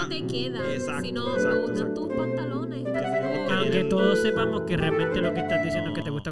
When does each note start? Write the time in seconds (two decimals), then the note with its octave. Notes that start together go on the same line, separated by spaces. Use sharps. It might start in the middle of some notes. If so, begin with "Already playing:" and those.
Already playing: E2 C3 F#3 C4 F#4
0.20 E2 C3 F#3 C4 F#4
0.58 F#2 F#3 B3 C5
0.95 F#2 F#3 B3
1.25 C5
1.34 F#3 A3 D4 B4
1.71 F#3 A3 D4
2.09 B2 A3 C4 C5
2.47 B2 A3 C4
2.84 G3 C4 G4 D5
2.94 E5
3.03 F#5
3.12 E5
3.22 G3 C4 G4 C5
3.60 F#3 A3 E4 A4
3.97 F#3 A3 E4 A4 B4
4.35 F#2 E3 A3
4.73 F#2 E3 A3
4.79 G4
4.90 A4
5.00 B4
5.11 G2 D3 A3 D4 C5
5.23 E5
5.36 F#5
5.48 G2 D3 A3 D4 E5
5.86 D4 C5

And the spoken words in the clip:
cómo te quedan, Exacto, sino exacto, me gustan exacto. tus pantalones, están Qué sé yo, cool. porque Aunque vienen- todos sepamos que realmente lo que estás diciendo es que te gusta